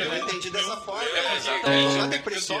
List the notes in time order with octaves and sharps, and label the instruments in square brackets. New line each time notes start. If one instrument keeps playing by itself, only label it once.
[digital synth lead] D6
A#5
[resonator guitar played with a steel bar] C#3 [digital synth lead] C#5